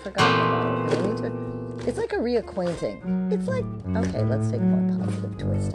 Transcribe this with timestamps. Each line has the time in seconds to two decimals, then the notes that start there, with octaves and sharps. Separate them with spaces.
0.18 A#2 E3 A3 B3 C4 G4
3.02 F#3
3.46 A2
3.82 F#2
4.15 A2
4.58 F#3
4.96 G#2
5.37 G1